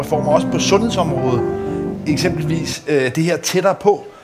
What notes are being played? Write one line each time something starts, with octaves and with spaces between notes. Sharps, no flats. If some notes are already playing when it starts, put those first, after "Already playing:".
Already playing: D2
C3 G3
B1 C4
B2 G3
E2
B2 G3
G1 F4
G4
G2 F3 F4
G4
D2
D3 F3 A3
G1
F2 C3 E3
E2 F4
C3 G3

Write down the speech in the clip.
reformer også på sundhedsområdet. Eksempelvis øh, det her tættere på,